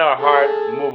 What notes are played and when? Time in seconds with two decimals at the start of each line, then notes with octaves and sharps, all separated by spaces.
0.20 G#4 A4